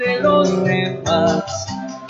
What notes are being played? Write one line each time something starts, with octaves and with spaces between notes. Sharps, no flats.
F2 C3 F#3
G#2 D#3 F#3 A#3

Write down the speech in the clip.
de los demás,